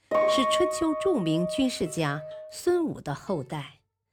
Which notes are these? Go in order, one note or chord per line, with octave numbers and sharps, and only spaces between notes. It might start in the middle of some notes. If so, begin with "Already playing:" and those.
D#5 C#6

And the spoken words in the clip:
是春秋著名军事家孙武的后代，